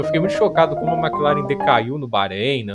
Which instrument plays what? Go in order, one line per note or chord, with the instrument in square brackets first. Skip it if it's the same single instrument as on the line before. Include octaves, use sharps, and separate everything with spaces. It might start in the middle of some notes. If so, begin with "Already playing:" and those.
[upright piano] D#3 D#5
D5
D#4
D5
D#4 D#5
D#3
F5
F4 D#5
F5
A#3
F5
F4 F5
G3 C6
G3 D6
G3
D4 G#5